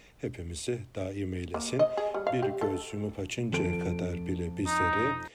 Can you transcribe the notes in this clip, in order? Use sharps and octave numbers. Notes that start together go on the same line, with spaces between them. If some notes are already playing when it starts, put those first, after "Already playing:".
A#3
D#5
G#4
G3
F5
G4
A4
F2 A4 D7
D#4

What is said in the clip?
hepimizi daim eylesin. Bir göz yumup açıncaya kadar bile bizleri